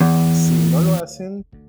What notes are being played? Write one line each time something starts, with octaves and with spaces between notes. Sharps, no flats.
E2